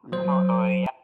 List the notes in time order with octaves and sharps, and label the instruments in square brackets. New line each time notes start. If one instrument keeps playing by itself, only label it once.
[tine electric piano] F#3 C5